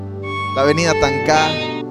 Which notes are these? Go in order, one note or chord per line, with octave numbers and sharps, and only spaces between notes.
C#6
A4
D#4